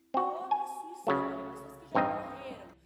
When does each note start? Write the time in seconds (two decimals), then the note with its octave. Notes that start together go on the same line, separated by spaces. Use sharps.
0.14 C4 F#4
0.51 G#5
1.07 C#3 F#3 A3
1.95 A1 G2 C4 D#4 D#5